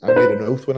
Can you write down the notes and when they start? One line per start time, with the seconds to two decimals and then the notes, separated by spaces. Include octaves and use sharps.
0.08 C5
0.16 B4